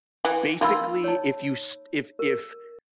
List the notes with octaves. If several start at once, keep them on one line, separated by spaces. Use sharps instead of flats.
E3
A#3 D#4 F4 B5 E6
C#5 A5
A#4